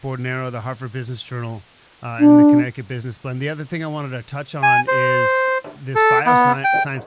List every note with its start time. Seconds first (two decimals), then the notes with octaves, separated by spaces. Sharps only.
2.19 D4
4.63 G#5
4.88 C5
5.95 A4
6.26 B3
6.64 G5